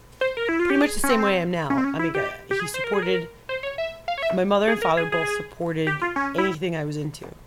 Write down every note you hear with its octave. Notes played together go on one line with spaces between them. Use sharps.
C5
A#4
E4
F4
G4
G#4
C#4
C4
C#4
C4
C#4
E4
G4
G4
G#4
C5
A#4
G#4
A#4
C5
C#5
E5
F5
C#5
E5
G#4
A#4
G#4
G#4
G4
F4
C#4
E4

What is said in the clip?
Pretty much the same way I am now. I mean, he supported. My mother and father both supported anything I was into.